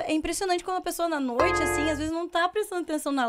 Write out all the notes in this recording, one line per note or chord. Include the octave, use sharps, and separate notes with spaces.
F1 D3 F4 G#4 C5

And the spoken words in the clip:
É impressionante como a pessoa na noite, assim, às vezes não tá prestando atenção na